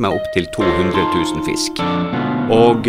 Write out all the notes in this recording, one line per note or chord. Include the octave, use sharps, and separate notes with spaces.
D#5
F4 G4 A4 C5 C#5 D#5
D#4 F4 A5 C6
F2 D4 A4 D5 A5
D2 G#2 B2 B3 C#4 F4
C3 D#3